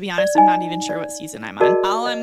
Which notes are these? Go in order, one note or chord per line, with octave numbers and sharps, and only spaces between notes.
D5
D#4 D#5 G#5
D5
F#4 G#4 A#4 D5 D#5 A5
D#5